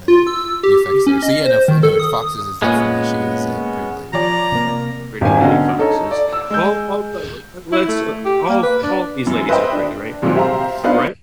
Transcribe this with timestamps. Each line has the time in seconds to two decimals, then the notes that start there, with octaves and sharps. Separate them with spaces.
0.08 F4
0.27 E6
0.63 G4
1.07 C#4
1.22 D#5
1.45 C5
1.68 D#3
1.83 A4
2.00 D#6
2.62 A#2 G#3 B3 C#4
4.13 F3 C#5 D5 A#5
4.52 C3 A#3
5.21 G#1 G2 D#3 G#5
5.40 B2 D3 C#4 D#4 F#4
5.78 D#4 A4 C#5 A#5
6.11 D5
6.33 E6
6.50 G#3 E6 G6
7.73 E4
7.88 A3
8.26 G4
8.49 A#3
8.63 B4
8.83 D4
9.25 F#2 E3
9.49 B4 C5 D#5 E5 G5
9.73 D4
10.22 C2 A#2 D#3 F#3 G#3 C4
10.35 G4 C5 E5 F5 A#5
10.84 B3 D4 D#4 B4 C5 F5